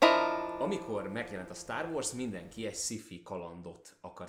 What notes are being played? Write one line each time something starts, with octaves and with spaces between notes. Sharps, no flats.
F3 D4 E4 A#4 D#5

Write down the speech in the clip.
amikor megjelent a Star Wars, mindenki egy sci-fi kalandot akart.